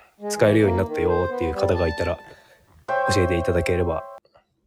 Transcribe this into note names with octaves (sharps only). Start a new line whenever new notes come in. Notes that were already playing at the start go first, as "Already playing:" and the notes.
G#3
E3
A#3
D#3
C5
B3
G3
A5
C5 C#5 E5 G5